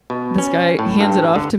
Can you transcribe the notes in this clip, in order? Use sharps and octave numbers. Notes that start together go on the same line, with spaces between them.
B2
C#4
A2
G2
D3